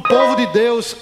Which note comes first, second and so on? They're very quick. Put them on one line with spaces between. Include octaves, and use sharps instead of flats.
D#6 C5 D#5 B5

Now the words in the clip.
povo de Deus?